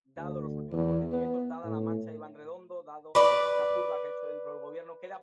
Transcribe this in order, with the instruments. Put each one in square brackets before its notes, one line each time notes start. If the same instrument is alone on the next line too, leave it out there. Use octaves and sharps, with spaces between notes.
[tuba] D2
E2
B3
A2
[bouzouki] B4 D5